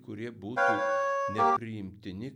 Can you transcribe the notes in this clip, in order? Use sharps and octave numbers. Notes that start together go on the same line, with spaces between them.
B4 C#5 F5 G5
C#5
A#3 G4